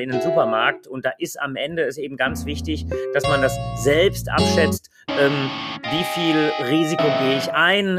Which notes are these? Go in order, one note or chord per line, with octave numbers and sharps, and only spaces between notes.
E4 F#4 G#4 E5
E2 A#3 C4
G4 C5
A#1 C3 C#5 F5
F#2 F#3 G#3 E4 G#4 C#5
D#2 A2 C#4 D#4
F4 G#4 D#5 G5 D#6
A1 D2 F#3 C4 E5